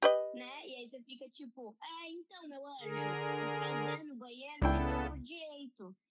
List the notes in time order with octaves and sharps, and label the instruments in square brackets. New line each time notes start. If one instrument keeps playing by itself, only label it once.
[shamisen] G4 B4 D#5
[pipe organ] D3 G#4 A#4
[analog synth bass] C#2 [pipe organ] C#3 B3 A4 [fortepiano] D4 E4 G5